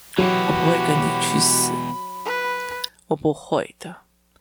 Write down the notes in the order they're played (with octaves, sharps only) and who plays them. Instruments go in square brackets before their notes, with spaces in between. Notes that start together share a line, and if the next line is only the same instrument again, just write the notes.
[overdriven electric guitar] B2 E3 [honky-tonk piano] F#3 [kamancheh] F#4 G4 [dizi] B5
[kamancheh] B4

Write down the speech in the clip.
我不会跟你去死，我不会的。